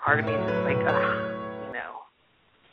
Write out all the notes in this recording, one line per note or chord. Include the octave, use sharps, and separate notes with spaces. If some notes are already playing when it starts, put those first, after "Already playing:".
A2
C#5
F#3
B4
A2 B4
C#5